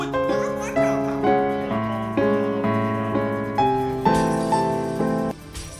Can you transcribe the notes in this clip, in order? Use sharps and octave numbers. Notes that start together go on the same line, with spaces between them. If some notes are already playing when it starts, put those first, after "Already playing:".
Already playing: C#3
C5
G#3 C#4
C#3 E5
G#3 C#4 F#5
A2
G#3 C#4
A2
G#3 C#4
C3 G#5
E3 A3 C4 A5
C3 A5
E3 A3 C4